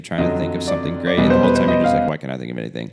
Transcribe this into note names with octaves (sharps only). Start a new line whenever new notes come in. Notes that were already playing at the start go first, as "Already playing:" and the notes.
F2 D3 F#3 D#5
D5
D5
E2 B2 G3 D#5
C5
B4
C5
D#5
F5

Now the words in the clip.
trying to think of something great. And the whole time you're just like, why can't I think of anything?